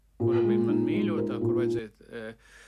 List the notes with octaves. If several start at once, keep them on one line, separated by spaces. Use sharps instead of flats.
A#2
G#3
D#4
G#3
A#4
A#2